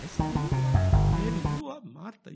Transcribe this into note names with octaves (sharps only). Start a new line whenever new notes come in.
D#3
D3
C3
F#2
G1
E3
D3